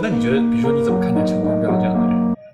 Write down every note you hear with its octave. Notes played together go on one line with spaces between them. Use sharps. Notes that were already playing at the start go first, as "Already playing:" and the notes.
Already playing: D#4 B4
A#3
A#3
A#3 A#4
F#3
D#4
D#4
F#3
A#3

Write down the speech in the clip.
那你觉得？比如说，你怎么看待陈光标这样的人？